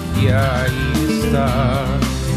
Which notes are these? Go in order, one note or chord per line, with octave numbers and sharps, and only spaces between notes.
G#2
G6
G6
D#4
A3
A#3
A#2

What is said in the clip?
que aí está.